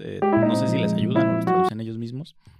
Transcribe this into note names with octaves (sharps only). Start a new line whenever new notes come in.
G#3 G4
E4
A#2
D#4
C4
F3
G#3
A#2
C4 E4
F3
F#3 F#4